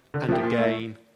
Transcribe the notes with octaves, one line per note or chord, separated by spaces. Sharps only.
D3
F3 A#3 E4 G4
A#2
A3 E4